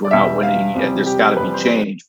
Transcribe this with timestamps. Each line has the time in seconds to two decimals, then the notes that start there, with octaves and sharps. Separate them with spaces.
0.05 D5
0.11 E2 B2 G3 E5
0.43 F5
0.74 F2 C3 E3 G3
1.06 G4
1.37 F2 E3 G3 B4
1.54 C5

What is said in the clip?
We're not winning. Eh, There's got to be change.